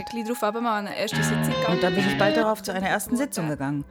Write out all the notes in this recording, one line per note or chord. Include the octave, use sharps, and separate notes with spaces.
D#2
C5
F#4
C#3
D#4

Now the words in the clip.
Und gegangen. Dann bin ich bald darauf zu einer ersten Sitzung gegangen.